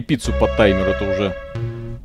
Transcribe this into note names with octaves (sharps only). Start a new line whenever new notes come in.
C2 C#5 E5
A#2